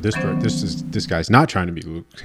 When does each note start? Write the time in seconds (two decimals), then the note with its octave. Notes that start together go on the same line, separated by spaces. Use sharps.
0.13 D#3 E3 F#3 B3 C#4 C5